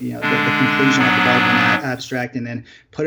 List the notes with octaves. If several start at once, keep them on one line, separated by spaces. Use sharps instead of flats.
D3 G#3 D4
G#2 F#3 B3 D4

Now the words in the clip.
you know the, the conclusion at the bottom of an a- abstract and then put